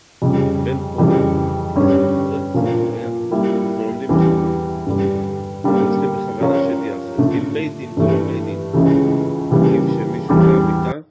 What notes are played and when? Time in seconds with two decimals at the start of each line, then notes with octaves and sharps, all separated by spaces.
0.22 F2 C#3 G3
0.98 F2 C#3 E3 G3
1.76 G2 D3 G3 C#4
2.54 A#2 F3 A#3 D4 F4
3.31 G3 A#3 E4
4.09 E2 E3 G3 D4
4.87 G2 D3 G3
5.64 D3 G3 A#3
6.41 F3 C#4 F4 A#4 C#5
7.18 D3 F3 A3 D4
7.97 G2 E3 A3
8.73 C#2 C#3 E3 A3
9.51 C#3 E3 G3 A#3 D4
10.29 E2 E3 G3 D4 G4